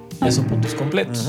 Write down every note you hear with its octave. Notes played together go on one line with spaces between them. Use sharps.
F2 B2 D#3 C4
A2 D#3
A#2
D#4 A4 A#4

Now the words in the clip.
ya son puntos completos.